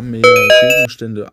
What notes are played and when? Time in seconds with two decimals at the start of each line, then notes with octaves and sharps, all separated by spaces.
0.24 B4
0.36 D#7
0.50 D#5
0.70 E7